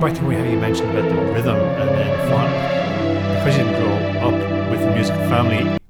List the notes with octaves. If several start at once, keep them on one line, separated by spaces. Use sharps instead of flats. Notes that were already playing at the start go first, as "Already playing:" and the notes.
Already playing: F2 E3
A4
A#4
F2 C#3 F3 C#5
D5
E5
F5
G2 E3 E5
D5